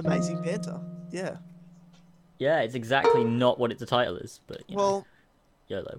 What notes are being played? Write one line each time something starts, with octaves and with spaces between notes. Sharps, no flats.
D#3 F3 D#5
A4 A#4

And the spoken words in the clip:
amazing banter. Yeah. yeah, it's exactly not what it, the title is, but you know, Well, YOLO.